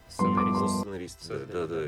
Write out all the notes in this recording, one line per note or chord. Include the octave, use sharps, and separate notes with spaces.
G2 F3 B3 C6
D6
C6